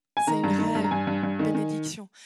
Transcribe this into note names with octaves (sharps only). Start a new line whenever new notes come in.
G#5
D#3 A#5
G2
D#3
G2
A#5
G2 G#5
G2
G2
D#3
D#3